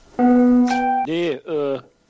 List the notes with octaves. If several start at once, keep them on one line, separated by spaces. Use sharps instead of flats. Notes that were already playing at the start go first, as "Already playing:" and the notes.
B3
G5